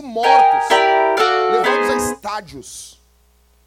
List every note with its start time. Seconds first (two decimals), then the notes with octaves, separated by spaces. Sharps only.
0.23 G4 A#4 D#5 G#5
0.70 E4 G4 A#4 D5
1.17 F#4 A4 D5 F5
1.64 B3 D#4 G#4 C5